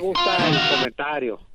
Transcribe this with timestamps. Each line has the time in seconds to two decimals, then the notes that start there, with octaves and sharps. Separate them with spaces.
0.16 F5 C6
0.39 D#3 A#3
0.53 F#4 F5
0.71 C4 F#4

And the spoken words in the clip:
gusta el comentario.